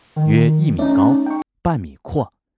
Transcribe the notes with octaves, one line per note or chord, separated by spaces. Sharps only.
D#3
A3 C#4 D#4 D5
G5 C#6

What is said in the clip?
约一米高，半米阔，